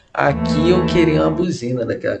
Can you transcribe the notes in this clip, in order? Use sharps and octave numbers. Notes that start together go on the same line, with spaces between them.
D#2 E3 A3